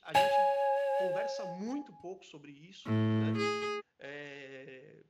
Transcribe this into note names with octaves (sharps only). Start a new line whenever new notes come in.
C#5 G#5
A2
G#4